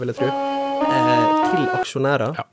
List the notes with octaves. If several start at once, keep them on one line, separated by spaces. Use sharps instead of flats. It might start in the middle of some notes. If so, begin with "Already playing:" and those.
C#4
D#4
F#4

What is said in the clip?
vil jeg tro, eh, til aksjonærer, Ja.